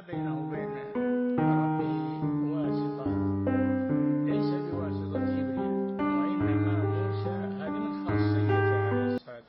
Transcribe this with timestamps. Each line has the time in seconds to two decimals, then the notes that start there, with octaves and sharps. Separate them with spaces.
0.12 D#3
0.54 G#3
0.95 B3
1.38 D#3
1.79 D#3
2.22 D3
2.64 G#3
3.05 G2
3.47 C4
3.89 D3
4.30 G#3
4.72 G2
5.15 C4
5.57 G3
5.99 D4
6.40 G#2
6.82 G4
7.24 G3
7.66 D4
8.08 G#2
8.49 G4
8.91 B3